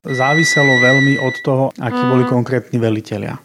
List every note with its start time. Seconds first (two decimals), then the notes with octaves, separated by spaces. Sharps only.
0.15 B6
1.91 B3